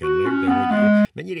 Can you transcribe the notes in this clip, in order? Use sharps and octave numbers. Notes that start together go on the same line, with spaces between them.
F#4
C#4
B3
G#3